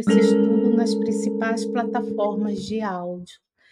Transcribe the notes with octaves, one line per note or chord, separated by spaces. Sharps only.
G3 G#3 C#4 A4 A#4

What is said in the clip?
esse estudo nas principais plataformas de áudio.